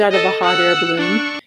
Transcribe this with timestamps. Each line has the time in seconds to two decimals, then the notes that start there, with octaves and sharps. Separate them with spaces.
0.11 A4 D#5
0.43 F#5 E6
0.97 D4 C#6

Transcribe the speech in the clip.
out of a hot air balloon